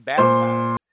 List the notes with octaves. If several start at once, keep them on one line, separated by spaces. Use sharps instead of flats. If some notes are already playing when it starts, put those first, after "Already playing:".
A#2 C5 C6